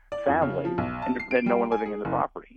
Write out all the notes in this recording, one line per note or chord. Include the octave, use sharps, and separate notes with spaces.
D5
F2
C#3
F3
B1
A5
C7
D7
G3
G#5
G#4
F#1